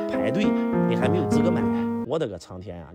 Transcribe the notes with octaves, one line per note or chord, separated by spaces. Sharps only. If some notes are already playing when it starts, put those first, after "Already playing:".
Already playing: G#3 E4
C4
A#3
F3
G#2
A#3
A#3